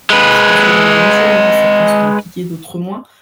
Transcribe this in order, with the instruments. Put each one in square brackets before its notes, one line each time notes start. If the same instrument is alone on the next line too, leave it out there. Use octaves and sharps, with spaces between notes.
[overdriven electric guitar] G#3 B4